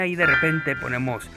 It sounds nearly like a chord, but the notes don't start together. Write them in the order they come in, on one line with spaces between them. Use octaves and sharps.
F6 A6 D7 B6 G6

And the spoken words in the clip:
ahí de repente ponemos